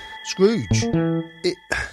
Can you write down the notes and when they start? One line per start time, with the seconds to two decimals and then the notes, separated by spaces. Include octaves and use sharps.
0.71 A2
0.82 A#3
0.93 E3